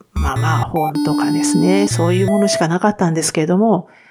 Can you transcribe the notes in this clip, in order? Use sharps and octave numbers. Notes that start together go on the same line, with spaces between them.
D2
A#2
G5
D4
A#2
E5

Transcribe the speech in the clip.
まあまあ本とかですね、そういうものしかなかったんですけれども、